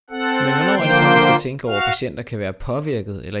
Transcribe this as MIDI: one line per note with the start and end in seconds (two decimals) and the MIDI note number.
0.10 0.75 60
0.10 0.75 69
0.10 0.75 78
0.76 1.36 50
0.76 1.36 53
0.76 1.36 58
0.76 1.36 72
0.76 1.36 79
0.76 1.36 84
1.67 1.93 66
1.67 1.93 77
1.67 1.93 89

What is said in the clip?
Men hvornår er det så, man skal tænke over, at patienter kan være påvirket eller